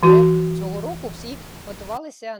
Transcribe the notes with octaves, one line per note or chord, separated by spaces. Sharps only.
E3 F#4